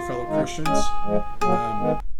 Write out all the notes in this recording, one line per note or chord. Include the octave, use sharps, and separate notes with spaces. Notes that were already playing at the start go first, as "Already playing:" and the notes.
Already playing: F4
D#3 G#3 D#4
A#2 G#3 C#4 G#4
G#2 F3 G#3
A#2 F#3 A#3 G#4
D#3 G#3 B3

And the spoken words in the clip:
fellow Christians, um,